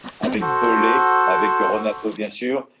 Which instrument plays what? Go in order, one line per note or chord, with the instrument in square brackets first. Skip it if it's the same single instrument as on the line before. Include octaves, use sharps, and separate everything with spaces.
[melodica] F#4 A4 C5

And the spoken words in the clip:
avec Pelé, avec Ronaldo bien sûr.